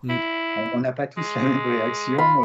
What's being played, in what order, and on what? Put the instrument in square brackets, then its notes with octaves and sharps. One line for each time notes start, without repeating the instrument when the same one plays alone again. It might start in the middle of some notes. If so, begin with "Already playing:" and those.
[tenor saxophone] E4
G#3
[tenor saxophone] F4 [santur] B5